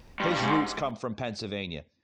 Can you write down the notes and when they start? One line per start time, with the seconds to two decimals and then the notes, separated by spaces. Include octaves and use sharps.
0.20 G2
0.31 G2
0.42 G#2